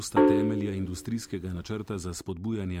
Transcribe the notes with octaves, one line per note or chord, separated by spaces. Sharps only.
D4 F#4 A4 C5